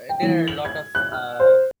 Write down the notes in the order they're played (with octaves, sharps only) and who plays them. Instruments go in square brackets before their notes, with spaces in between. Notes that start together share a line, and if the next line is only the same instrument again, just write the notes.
[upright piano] G5
E3
F#7
G#6
F#6
F6
C5